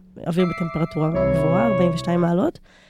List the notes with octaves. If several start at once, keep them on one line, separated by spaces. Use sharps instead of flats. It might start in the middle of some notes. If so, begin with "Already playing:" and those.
E5 D6 C7
C2 C3 E4 C#5